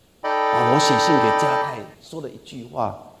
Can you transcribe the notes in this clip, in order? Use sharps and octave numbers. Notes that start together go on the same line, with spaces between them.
D#4 A4 D5 D#5 G5 B5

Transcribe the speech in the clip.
保罗写信给加太说了一句话，